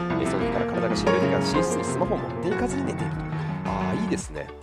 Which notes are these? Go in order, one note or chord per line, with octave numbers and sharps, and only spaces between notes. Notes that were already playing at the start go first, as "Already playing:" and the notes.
Already playing: F3
C2
C3
A#3
A#3
F3
G#2
F#2 A#4 C#5
C#3
F#1
F3 G#4 C5
A#3
C3
F3
A#2
A#3
F#2 F#4
F#1
D#3
D#2
D#3
D#2
F#2
F#2
F#2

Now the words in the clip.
えその日から体がしんどい時は寝室にスマホを持っていかずに寝ていると。ああいいですね。